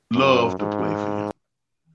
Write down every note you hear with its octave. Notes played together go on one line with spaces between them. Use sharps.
F#2
G#2